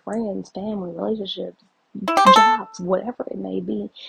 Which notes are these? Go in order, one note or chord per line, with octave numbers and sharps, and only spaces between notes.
E4
G4
C5
A4